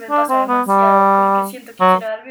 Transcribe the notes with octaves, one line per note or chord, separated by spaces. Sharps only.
D4
C4
B3
G3
F#3